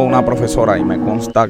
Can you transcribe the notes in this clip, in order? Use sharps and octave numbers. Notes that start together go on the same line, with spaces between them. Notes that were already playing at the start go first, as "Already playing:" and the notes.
Already playing: F#3
E2 C#5
D#3
F#1
E2
A#2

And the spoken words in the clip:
una profesora y me consta